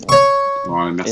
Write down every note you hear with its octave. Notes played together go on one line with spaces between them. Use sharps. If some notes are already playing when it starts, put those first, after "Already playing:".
C#5 C#6